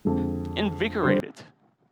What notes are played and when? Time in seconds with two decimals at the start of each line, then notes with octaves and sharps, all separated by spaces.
0.05 F2 D3 G#3
1.03 D3 G3 C5